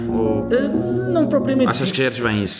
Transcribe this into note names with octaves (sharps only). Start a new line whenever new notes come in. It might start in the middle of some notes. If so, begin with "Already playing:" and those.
Already playing: A#2
A#1
C#4
C#4
G#3
B2
B2
C#4
G#3
B2
B2